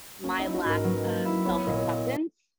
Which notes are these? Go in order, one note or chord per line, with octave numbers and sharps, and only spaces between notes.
A#3 C#4
D#4
E4
F#4
G#2 A#4
F#3 B4
A#3
E4
B3 C#5
A#2 D#5
C#5
A#2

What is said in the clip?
my lack of self acceptance